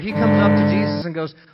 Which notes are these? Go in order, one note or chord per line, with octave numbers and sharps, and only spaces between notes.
G#2 D3